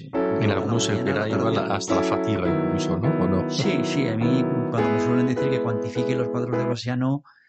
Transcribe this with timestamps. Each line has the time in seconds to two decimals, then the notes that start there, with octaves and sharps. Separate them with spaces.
0.13 F#3 C#4 E4 A4
0.71 F#3 C#4 E4 A4
1.30 F#3 C#4 E4 A4
1.88 F#3 C#4 E4 A4
2.45 D#3 F#3 B3 E4
3.04 D#3 F#3 B3 E4
3.62 D#3 F#3 B3 E4
4.21 D#3 F#3 B3 E4
4.78 G#3 B3 E4 G#4 B4
5.36 G#3 B3 E4 G#4 B4
5.95 G#3 B3 E4 G#4 B4
6.52 G#3 B3 E4 G#4 B4